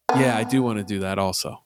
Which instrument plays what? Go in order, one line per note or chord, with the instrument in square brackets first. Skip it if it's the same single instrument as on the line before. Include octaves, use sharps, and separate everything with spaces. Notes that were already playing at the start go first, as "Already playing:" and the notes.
[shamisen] B3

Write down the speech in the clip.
Yeah, I do want to do that also.